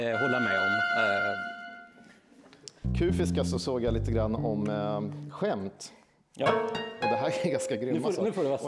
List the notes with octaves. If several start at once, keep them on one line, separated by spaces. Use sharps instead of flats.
F5 F#6
B1
F2
G1
D3
A3 A#3 C#5
A#5 G#6
C5 G#5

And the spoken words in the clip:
hålla med om kufiska så såg jag lite grann om eh, skämt. Ja. Och det här är ganska grymma nu får, nu får du vara snäll.